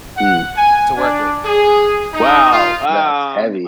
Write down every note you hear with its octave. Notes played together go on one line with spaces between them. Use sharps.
F#5
G#5
D4
G#4
D#4
F4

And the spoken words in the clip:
mm. to work with? Wow. That's Um, heavy.